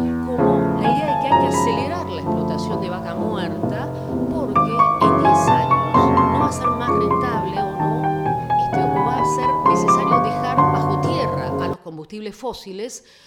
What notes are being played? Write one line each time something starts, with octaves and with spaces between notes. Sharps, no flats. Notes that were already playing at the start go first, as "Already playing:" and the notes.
Already playing: E2
C#3 F3 A3
G#1 G#5
A5
F#2 C#3 F3 G#3 A#5
B5
F#2
D3 F3 A3
A1
G#2 F3
F1
E2 C3
G#1 D6
C#6
F#2 C#3 E3 C6
G#5
F1 A5
C#6
F2 C#3 F#3 A#3 C6
C6
F1 D6
D6
F2 C#3 F3 G#3 C#6
C6
D#2 A5
G5
D#3 G3 A5
G5
E1 G#5
G#5
D#2 C#3 F#5
B5
D#2 B5
B5
C#3 F3 G#3 C6
D6
G1 C#6
F#2 D3 C6
F#1
C#3